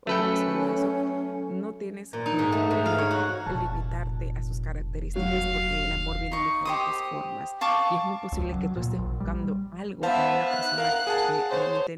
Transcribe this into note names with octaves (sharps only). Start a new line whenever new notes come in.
F#3 A3 C#4 A4 B4 G5 C#7
A#2
D#4
G#2
A3
G#2
F5
C#5
F#4
F1 A#2 A5
D#2 F#3 F5
D#4 C#6
G4 C5 D#6
F5 A5 C#6 D6
C#2
F#3
A#2
A#1
G3
B3 C5 E5 F5 A5
F#6
A#4 F5 F#5
G#4 F#5 A5
C5 C#5